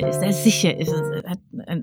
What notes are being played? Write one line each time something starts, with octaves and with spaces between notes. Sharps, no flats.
D3 F#4 C5 E5
D3 A#4